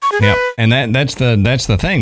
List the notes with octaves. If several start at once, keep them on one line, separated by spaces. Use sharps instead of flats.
C#6
G#4
B4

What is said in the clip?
Yeah, and that that's the that's the thing.